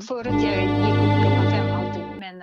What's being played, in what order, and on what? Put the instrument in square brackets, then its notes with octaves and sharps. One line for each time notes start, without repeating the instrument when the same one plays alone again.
[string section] G#1 D4